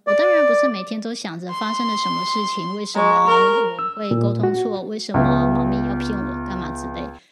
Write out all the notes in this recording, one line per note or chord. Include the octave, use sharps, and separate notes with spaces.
D5
C6
G#3 A#5 C#6
A#4
E6
A#2
F#4
C#2 B3 E5